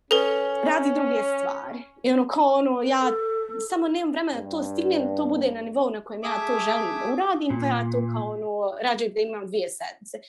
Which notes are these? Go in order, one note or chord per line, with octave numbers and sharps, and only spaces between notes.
C#4 A4 B4
B4
A4
G2
A3 G#4 E5 D6
A#2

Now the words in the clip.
radi druge stvari. I ono kao ono, ja samo nemam vremena da to stignem, da to bude na nivou na kojem ja to želim da uradim, pa ja to kao ono, rađe da imam dvije sedmice.